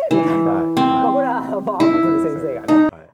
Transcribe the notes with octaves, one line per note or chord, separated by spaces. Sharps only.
E3
C4
E4
D#4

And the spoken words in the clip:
みたいな、はいはい。まあこれはまあアップル先生がね、はい。